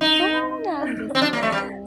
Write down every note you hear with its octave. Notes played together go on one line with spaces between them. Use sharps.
D#4
C4
D4
A#3
A3
G3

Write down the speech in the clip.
そうなんですね。